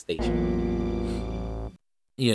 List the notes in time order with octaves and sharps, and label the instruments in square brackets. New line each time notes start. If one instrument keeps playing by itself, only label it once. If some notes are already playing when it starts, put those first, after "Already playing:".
[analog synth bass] A1 [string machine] E2 F#3 D6 [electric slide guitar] A#3 B3 [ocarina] F4